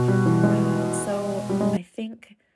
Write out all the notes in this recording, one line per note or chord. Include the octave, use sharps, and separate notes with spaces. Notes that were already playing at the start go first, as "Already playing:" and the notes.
Already playing: B2
G3
E3
G#3
G3
G#3